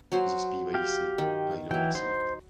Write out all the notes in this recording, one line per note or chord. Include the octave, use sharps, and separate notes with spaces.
F#3 F#4 C5
G4 F5 G5
D#3
E3 F#3 E4 G5
D#4 C5